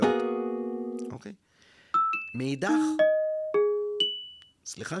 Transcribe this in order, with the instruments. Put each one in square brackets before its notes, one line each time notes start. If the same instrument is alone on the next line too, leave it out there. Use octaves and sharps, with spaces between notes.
[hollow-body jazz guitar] A#3 B3 F#4 G#4
[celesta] E6
E7
D#4
D#5
G#4
F#7